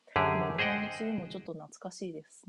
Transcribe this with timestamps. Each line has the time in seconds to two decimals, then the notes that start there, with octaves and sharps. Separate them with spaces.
0.16 F#2 D3 G4 G#4
0.59 G#4 C5 D#5 F#5 G5